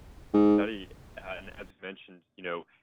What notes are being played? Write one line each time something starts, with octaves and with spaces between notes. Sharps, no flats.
G#2